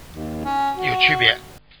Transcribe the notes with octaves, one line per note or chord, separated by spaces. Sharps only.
D#2
C#4
F#4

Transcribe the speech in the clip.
有区别。